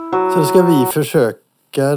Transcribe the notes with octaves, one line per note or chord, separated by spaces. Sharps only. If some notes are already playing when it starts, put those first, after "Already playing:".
Already playing: E4
F#3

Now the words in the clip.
Så då ska vi försöka